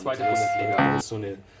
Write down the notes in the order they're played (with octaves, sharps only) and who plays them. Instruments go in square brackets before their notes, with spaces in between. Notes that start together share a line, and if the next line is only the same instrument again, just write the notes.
[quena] F5
[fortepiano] C#2